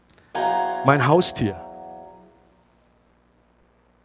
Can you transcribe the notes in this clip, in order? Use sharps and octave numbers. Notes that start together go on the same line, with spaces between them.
E2 F#3 C5 F5 G#5 A#5